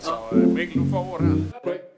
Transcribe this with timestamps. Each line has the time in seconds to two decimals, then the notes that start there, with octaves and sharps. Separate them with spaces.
0.31 F#3 A3 C4 F4
0.75 F#1
1.19 F#2 D#3